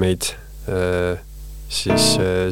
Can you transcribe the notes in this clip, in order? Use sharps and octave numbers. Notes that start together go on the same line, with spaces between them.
B2 D#3 A3 D#4